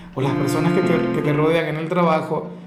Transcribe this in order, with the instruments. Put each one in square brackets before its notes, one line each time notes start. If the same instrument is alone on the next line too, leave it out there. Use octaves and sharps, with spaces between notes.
[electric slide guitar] D3 [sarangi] F3
[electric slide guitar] C3 A3
D3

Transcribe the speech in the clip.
o las personas que te, que te rodean en el trabajo